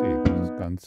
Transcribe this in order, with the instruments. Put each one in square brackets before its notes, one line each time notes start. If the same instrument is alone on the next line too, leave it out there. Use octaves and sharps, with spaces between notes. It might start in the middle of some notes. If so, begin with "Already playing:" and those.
Already playing: [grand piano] B3 D#4
[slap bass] F2 F3 A#3 C#4